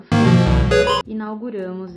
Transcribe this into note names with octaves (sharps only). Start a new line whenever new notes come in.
G#2 D#3 A#3
B2 F3
C2
G#4 B4 C#5
B5 C6